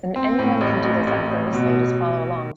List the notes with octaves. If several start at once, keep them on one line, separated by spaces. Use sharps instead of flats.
C4
A2
A1
A1
A1
A1
B2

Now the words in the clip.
And anyone can do this as they're listening. Just follow along.